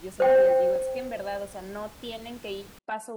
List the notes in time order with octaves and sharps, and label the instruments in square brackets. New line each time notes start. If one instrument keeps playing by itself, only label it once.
[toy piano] C5 G5